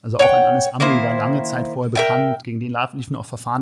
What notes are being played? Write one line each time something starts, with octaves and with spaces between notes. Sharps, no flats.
C#5 F#5 G5
D#3 A#3 E4 C5
A#4 E5 G5